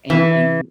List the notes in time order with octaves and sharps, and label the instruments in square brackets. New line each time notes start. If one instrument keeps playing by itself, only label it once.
[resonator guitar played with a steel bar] E3